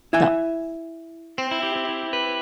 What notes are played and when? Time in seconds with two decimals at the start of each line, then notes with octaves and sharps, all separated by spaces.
0.13 E4 E5 G#5